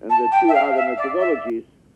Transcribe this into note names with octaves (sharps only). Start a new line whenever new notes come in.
A5
G5
E5
F5
E5
D5
E5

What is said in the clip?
And the two other methodologies